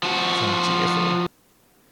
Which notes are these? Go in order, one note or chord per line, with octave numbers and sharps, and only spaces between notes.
F3 F#4